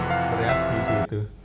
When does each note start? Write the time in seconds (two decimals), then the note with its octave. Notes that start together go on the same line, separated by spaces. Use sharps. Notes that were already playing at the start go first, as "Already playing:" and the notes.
Already playing: F2 C3 E3 F#5
0.10 F5
0.49 E5
0.88 E5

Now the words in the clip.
bereaksi sih itu.